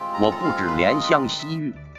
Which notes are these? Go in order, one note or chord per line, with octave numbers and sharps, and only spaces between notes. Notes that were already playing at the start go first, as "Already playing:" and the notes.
Already playing: G#3 C4 F4
A#5
F5
A#4
D#5